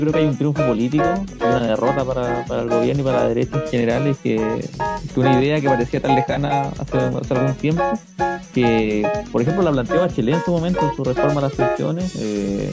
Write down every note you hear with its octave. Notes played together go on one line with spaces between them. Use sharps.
D#4 A#4 D#5
D#4 A#4 D#5
F4 A#4 C#5 F5
F4 A#4 C#5 F5
C#4 F4 G#4
C#4 F4 G#4
D#4 G#4 D#5
D#4 G#4 D#5
D#4 A#4 D#5
D#4 A#4 D#5
G#4 D#5 A#5
G#4 D#5 A#5
F4 C#5 G#5
F4 C#5 G#5
A#4 F5 G#5
A#4 F5 G#5
C#4 F4 A#4 D#5
C#4 F4 A#4 D#5
F4 C#5 G#5
F4 C#5 G#5
G#4 D#5 G#5
G#4 D#5 G#5
F4 C#5 F5
F4 C#5 F5
A#4 C#5 A#5
A#4 C#5 A#5
F4 G#4 D#5
F4 G#4 D#5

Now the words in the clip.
creo que hay un triunfo político y una derrota para, para el gobierno y para la derecha en general. Es que, que una idea que parecía tan lejana hace, hace algún tiempo que, por ejemplo, la planteó Bachelet en su momento en su reforma a las pensiones, eh,